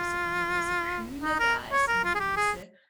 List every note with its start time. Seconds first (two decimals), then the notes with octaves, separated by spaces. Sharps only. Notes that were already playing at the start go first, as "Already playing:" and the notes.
Already playing: F4
1.23 D#4
1.40 A#4
1.72 C#5
1.88 A#4
2.05 F4
2.15 G#4
2.20 G4
2.37 G#4